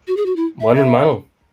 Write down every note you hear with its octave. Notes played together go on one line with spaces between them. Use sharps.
F#4
G#4
F#4
E4
E5
E5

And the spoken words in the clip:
bueno, hermano,